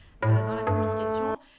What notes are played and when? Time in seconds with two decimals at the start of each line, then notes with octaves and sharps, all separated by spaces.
0.23 A2 A3
0.67 G2